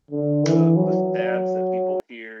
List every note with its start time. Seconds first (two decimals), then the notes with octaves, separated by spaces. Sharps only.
0.11 D3
0.44 E3
0.77 F#3